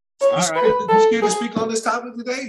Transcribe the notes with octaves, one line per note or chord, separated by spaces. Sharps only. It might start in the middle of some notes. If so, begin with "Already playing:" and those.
C#5
B4
A4
G#4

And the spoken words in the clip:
All you right. You scared to speak on this topic today?